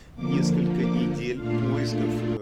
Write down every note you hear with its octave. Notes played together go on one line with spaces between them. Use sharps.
D3 F3 A#3 D6
D6
A#2 A3 D4 F4 F5
F5